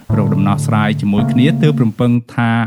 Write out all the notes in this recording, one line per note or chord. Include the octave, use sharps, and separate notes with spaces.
A2 D3
C#3 A3 A#3